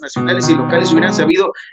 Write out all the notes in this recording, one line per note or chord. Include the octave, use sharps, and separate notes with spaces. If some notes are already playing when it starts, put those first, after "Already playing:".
B2
D#3
F#3
G#3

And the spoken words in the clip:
nacionales y locales, hubieran sabido